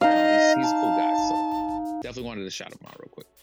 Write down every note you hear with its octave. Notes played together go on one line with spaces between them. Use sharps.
D#4 D#5 F5
A5